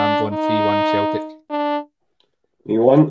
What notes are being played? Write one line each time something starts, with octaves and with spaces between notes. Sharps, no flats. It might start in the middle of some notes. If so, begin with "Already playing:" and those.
Already playing: D4
D#4
D4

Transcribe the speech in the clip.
I'm going three one Celtic. You want?